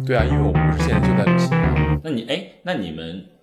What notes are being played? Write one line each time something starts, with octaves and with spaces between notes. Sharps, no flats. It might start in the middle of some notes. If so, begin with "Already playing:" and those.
Already playing: C3
D2
D3
D2 D#3
E3
C3 F3
F#3
C3 F3
E3
D2
D#3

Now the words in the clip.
对啊，因为我们不是现在就在旅行吗。嗯，那你哎，那你们